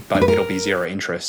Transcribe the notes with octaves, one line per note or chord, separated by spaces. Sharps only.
D4
B4
A#4